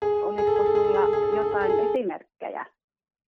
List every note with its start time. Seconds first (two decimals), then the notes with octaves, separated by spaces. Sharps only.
0.02 G#4
0.38 G#4
0.47 A4
0.56 G#4
0.66 A4
0.75 G#4
0.85 A4
0.94 G#4
1.04 A4
1.13 G#4
1.23 A4
1.32 G#4
1.42 A4
1.51 G#4
1.61 A4
1.70 G#4